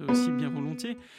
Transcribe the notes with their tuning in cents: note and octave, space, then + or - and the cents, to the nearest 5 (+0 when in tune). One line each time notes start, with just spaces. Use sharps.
B3 +0